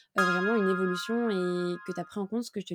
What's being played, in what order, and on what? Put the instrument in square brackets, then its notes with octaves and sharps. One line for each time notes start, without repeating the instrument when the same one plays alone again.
[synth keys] C6 D#6 F6 G#6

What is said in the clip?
heu, vraiment une évolution et que tu as pris en compte ce que je te